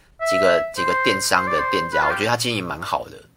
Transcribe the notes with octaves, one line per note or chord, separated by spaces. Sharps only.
E5
C5
C5
D5
C5
B4
F4
G4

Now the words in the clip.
几个几个电商的店家，我觉得他经营蛮好的，